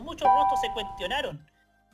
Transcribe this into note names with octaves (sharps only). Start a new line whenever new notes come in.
G5 B5